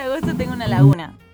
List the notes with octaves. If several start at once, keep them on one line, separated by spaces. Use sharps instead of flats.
E2
F2
A#2
C#3